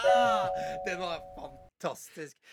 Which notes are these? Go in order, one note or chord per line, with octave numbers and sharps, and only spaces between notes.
C#5 E5 F#5